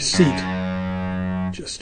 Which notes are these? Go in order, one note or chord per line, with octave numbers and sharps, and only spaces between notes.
F#2